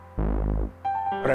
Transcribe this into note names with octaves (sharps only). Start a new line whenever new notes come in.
G#1